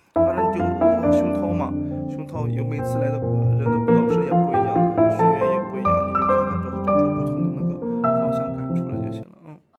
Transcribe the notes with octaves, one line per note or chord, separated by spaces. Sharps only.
F2 E4 E5
G3 A4 A5
F2 F4 F5
A#3 E4 E5
F2 D4 D5
G3
F2
D3
C4
C4
A#2
C4
A#2 C4 C5
C4
A#2
A#2
A2 A#3 A#4
F3 A#3 A#4
F3 A4
F3 F4 F5
A2 G4 G5
F3 F4 F5
A2 E4 E5
F3 A4 A5
G3 C5 C6
G3
F2 D5 D6
G3
E6
D6
G3 C5 C6
F2
G3
D5 D6
D3
C3
F3
F3
A#3
C3 E5 E6
C3
C3
F3
A2